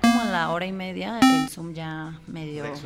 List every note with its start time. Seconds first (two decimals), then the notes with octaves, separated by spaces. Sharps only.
0.04 A#3
1.22 C4